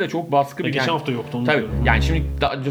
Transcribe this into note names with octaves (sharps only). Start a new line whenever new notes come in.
D3
C#2